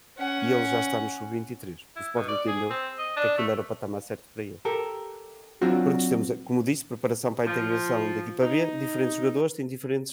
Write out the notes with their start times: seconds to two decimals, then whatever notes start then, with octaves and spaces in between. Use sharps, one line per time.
0.18 C#4 F#5
1.96 E4
2.16 B2
2.28 D5
2.47 G#4
2.70 C4
2.98 D#5
3.17 D4
3.37 A3
4.65 G4 A4 A#4
5.62 F#3 C4 D4 F4 F#4
7.46 F3
8.42 D#4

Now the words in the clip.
e ele já está no Sub-23. O Sporting entendeu que aquilo era o patamar certo para ele. Pronto, temos, como disse, preparação para a integração da equipa B, diferentes jogadores, têm diferentes